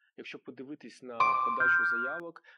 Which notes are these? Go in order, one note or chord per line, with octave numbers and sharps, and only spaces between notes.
C6 D6
F6 G6